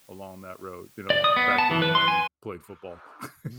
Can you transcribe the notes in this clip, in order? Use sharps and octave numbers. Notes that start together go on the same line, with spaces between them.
D5
D#6
B3
A5
E3
B4
C6
G#5